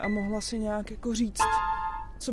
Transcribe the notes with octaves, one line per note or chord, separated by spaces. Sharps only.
B6
A5 A#5 C6 D#6 F6 G#6